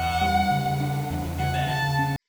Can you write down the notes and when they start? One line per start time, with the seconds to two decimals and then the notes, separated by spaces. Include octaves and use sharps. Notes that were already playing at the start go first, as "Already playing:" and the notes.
Already playing: E2 F#5
0.21 G3
0.51 C#3
0.80 D4
1.10 E2
1.39 C#3 F#5
1.69 C#3 A5
1.99 C#4